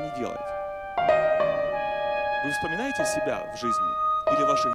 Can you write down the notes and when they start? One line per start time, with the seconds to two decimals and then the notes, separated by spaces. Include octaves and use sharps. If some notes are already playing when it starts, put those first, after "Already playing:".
Already playing: D5 F5
0.36 G#5
0.45 G5
0.98 F5
1.09 D#5
1.40 D5
1.72 G#5
2.99 D#5
3.63 D#6
4.26 D#5 D#6